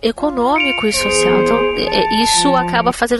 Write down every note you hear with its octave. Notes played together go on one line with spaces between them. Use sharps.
F4
C#7 D7 F7
E2 G#4 C5
A5
F3